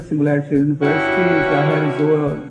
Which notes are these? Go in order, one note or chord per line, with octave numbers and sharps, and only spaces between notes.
G2 C#4 E4 F#4